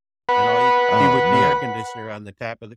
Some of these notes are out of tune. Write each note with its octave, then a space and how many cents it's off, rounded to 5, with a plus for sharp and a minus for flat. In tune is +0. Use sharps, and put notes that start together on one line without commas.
B4 -15 F#5 +0 B5 -10